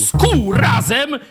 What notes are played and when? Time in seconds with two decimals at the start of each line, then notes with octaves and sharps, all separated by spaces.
0.14 D2 D3 D#3
0.53 A2 C3 F#3